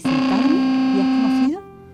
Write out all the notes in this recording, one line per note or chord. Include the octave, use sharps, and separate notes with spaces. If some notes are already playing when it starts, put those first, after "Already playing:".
C4 C#5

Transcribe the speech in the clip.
sentarme y has conocido